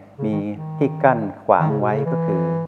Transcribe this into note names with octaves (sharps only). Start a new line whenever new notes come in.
C#3
D#3
D#3
D#3
C#3
B2
C#3
E3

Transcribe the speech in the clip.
มีที่กั้นขวางไว้ก็คือ